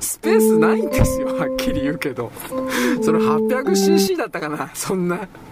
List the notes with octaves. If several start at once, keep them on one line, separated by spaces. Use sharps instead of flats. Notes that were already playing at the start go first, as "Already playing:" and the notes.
A3 A4
D5
C4 C5
C4 C5
B3 B4
A3 A4
G3 G4
G3 G4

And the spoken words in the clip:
スペースないんですよ。はっきり言うけど。それ 800cc だったかな そんな。